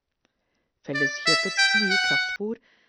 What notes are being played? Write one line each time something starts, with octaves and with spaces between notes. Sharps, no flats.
D5
E5
G5
F#5